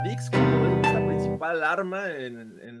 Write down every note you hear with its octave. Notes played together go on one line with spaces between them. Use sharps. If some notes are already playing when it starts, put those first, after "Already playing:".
Already playing: B2 G5
E2 C3 D#3 G3 B3
A5